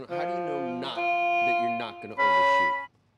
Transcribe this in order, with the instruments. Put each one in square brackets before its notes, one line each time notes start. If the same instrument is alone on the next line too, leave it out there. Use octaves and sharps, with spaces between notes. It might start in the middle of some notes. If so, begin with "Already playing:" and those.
[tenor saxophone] F3
F4
[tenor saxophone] C#4 [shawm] B5